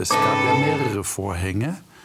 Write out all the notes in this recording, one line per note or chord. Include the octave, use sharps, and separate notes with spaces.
G#2 C#3 C4 D#4 A4 B4 D6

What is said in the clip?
Es gab ja mehrere Vorhänge.